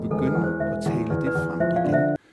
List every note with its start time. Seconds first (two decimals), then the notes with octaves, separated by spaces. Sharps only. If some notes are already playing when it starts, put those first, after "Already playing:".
Already playing: F1
0.10 E1 A4
0.27 B4
0.35 E2
0.44 C5
0.60 E1 C5 E5
0.86 E2
1.10 E2 B4 D5
1.26 B4 D5
1.35 E2
1.60 F3 C5 E5
1.76 D5 F5
1.85 D3
1.92 C5 E5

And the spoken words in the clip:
begynde at tale det frem igen,